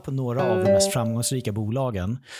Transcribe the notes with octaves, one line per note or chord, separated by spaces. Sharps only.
F#3
G3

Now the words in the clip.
på några av de mest framgångsrika bolagen